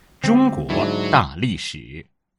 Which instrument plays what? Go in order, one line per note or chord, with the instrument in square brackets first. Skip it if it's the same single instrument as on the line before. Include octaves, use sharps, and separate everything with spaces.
[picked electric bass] D3 G#3 B3 [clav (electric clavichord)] C4 G4
[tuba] G#2 [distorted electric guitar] F#3 [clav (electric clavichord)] D4 E4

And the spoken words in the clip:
《中国大历史》，